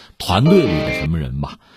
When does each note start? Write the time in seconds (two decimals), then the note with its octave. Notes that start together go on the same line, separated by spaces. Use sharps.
0.46 D#4 A4 D5 D#5
0.66 D#3 G3
0.87 C4